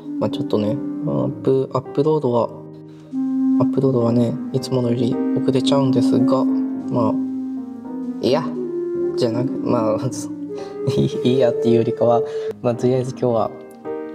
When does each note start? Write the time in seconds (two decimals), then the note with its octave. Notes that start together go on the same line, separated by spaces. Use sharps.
0.05 D4
0.18 C#4
0.30 D4
3.12 C4
3.74 C4
3.87 B3
4.01 A#3
4.15 B3
4.96 C4
6.80 C4
8.03 B3
8.55 F#4
8.64 F4
9.15 F4
9.26 E4
9.34 C#4
9.41 C4
9.56 D4
9.68 E4
9.72 D#4
9.87 D4
10.48 G#4
11.10 A4
11.22 G#4
11.33 A4
12.33 A4